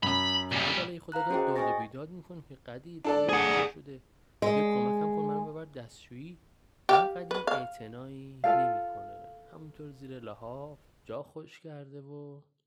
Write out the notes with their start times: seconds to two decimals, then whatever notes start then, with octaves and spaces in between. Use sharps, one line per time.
0.03 F#2 B5
0.52 A#2 G3
1.12 B4 F5 A#5 F#6
1.30 C#4 F#4 G#4 C5 D#5 G5
1.56 D#5 G5 G#5 C#6 A6 A#6
3.04 D4 A4 D5
3.29 G#4 F#5
4.42 G#3
6.89 G4 F5
7.31 B4
7.47 F5
8.44 F4 A4 F5